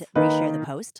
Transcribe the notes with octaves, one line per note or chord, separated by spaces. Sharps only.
D#3 A#3 D#4 B4